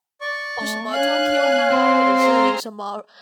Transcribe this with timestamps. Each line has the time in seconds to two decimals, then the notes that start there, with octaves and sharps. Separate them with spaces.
0.21 D5 C#6
0.93 C#5 F5 G#5 F#6
1.70 C4
2.20 G#4 C5 A#5